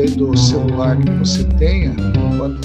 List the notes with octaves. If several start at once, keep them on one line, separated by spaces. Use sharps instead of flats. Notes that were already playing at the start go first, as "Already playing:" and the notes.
C4
B2
C3
C3
C#3
F#3
C2
D2
G2
C3